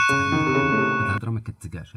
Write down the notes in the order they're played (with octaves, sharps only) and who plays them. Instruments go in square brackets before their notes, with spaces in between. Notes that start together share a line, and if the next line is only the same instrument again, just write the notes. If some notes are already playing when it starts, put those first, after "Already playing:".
Already playing: [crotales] C#6 F#6 C#7 E7
[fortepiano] C#3
D#3
C3
C#3
A2
C3